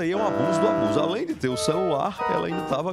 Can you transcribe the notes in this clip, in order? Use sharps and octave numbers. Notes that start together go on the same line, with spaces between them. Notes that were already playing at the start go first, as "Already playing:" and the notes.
G2 E4
A4 D#5
A#4 B4 D#5 F#5 A#5 B5
B2 D#3 D#4 F#4 G4